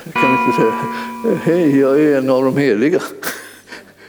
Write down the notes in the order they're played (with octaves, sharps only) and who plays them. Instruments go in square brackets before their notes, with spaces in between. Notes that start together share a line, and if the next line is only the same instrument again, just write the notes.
[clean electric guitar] A#3 F#4 B4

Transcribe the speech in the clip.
kan vi inte säga hej, jag är en av de heliga?